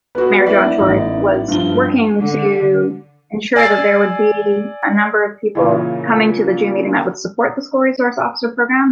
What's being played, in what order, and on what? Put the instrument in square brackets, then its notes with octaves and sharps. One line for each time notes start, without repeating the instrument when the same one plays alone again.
[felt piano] B3 F#4 [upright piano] B4
[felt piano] B3 E4 D5
[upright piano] A1 D#4
G2 F3 G7
[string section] D3
[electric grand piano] D5 G#5 E6 A6 C7
[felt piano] A#2 C#3 E3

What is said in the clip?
Mayor John Tory was working to ensure that there would be a number of people coming to the June meeting that would support the school resource officer program.